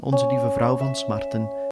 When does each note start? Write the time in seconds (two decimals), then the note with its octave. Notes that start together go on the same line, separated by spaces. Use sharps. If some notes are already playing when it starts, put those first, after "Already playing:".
0.12 C#4
0.80 E5